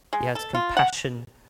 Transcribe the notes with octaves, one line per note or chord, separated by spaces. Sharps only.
G#3
A4
F4
F#5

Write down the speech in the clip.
He has compassion